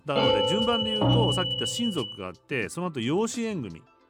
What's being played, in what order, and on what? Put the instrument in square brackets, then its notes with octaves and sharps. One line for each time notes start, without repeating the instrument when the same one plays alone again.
[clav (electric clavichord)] A3 C#4 [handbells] B4 C5 A5 [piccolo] F#7
[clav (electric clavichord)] B1 C#4 D#4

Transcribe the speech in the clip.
だからので順番で言うとさっき言った親族があってその後養子縁組